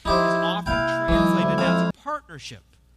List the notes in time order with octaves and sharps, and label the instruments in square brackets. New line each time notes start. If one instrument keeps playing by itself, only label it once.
[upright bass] F3 [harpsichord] D#4 G4 C5 [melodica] E4
[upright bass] C3 A#3 [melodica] E4 [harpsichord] F5 G5
[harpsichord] E3 D#4 [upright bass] F#3 G#3
[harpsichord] D2
F2 C4 F5